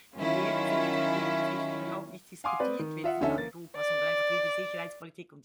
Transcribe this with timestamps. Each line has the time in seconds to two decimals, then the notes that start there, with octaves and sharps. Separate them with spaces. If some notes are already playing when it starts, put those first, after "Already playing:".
0.19 D#3 F#3 C#4 E4 F4
2.44 F5 F#5 G#5 C6 D6 D#6
2.59 C4 B4 D5
2.79 D#3
3.04 F4 E5 F#5
3.21 D2 D3 C#4 D#4 A4 E5
3.37 A#3 A6
3.77 D5